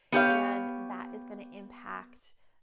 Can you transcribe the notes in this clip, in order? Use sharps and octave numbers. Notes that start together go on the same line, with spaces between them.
B3 G4 C#5 F5